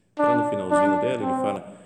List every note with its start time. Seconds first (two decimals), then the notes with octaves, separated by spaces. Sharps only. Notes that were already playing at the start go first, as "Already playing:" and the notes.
0.19 D4
0.71 D4
1.21 C4